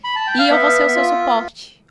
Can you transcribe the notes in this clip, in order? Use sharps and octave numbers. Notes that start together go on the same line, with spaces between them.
B5
A5
G5
F5
B3 E5
F4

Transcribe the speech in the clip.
E eu vou ser o seu suporte.